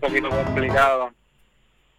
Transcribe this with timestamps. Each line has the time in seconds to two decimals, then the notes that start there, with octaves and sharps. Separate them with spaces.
0.08 F#2 D#4
0.31 D1 C2 E3 E4 E5
0.47 D1 F2 G#2 C3 G#3 C4 E4
0.69 B2 A3 C#4 A4 G5 B5 G#6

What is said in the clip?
poquito complicado